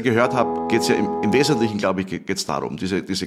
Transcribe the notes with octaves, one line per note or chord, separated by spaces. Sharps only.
E2 B3 G#4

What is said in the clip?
gehört habe, geht es ja im, im, Wesentlichen, glaube ich, geht es darum, diese, diese